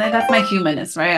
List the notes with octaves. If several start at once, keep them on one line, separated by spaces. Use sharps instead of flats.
D5
F5
G5
C5
E6